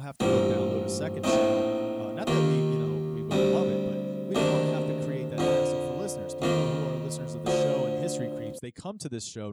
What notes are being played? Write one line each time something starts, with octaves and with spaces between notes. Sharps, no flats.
A1 G2 F3 A#3
A#1 A2 A3 C4 D#4
D#2 D#3 A#3 F4
D2 C3 G3
D2 C3 D#3 A#3 D4
F2 D3 F3
F2 D#3 A#3 F4
D2 D3 F3